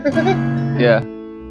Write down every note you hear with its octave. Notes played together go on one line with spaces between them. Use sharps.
C#2 A#2 E4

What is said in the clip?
Iya.